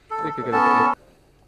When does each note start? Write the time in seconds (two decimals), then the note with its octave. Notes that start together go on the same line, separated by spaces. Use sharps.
0.11 A4
0.38 A4
0.52 B3 C#4 A4 A5